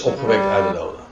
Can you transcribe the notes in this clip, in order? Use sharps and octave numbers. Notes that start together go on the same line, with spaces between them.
F#3
C#3
G3